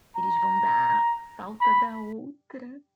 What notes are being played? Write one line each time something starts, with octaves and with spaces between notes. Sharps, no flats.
A#5
B5